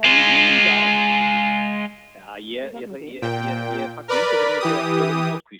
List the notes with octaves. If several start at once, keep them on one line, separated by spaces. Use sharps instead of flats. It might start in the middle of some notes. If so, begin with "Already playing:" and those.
G#3 F4
A#2 G5
A#4 B4 D5 B5
E3 G4 D#6